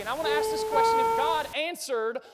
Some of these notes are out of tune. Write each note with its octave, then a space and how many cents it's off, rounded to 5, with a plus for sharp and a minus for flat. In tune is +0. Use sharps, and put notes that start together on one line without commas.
A4 -15
A#4 -45